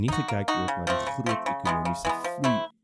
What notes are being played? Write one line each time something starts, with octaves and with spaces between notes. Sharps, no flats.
D#4 F#4
A#3
D#4 F#4
C#3
F3 A3 C4
C#3
F3 A3 C4
C#3
E3 G#3 B3
C#3
E3 G#3 B3
F3
A3 C4 E4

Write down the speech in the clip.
nie gekyk word na die groot ekonomiese vloei